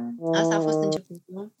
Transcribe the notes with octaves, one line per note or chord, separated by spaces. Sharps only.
E3
D#3